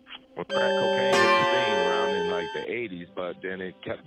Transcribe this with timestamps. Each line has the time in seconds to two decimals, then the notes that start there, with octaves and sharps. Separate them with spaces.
0.50 G3 C#5 A5 G6
1.12 A#3 F4 G4
1.63 G#4